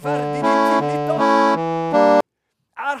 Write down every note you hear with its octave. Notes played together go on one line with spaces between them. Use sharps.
D3
A3 C#4 E4
D3
A3 C#4 E4
E3
G3 A#3 D4